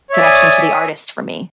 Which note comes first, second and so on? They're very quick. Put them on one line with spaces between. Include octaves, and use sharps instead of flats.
C#5 E5 D5 G#5 D#6